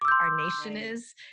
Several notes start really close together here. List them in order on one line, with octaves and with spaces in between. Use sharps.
D6 E6 G6 C6